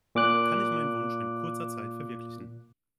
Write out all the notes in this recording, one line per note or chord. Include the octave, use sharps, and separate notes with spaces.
A#2 D6 F#6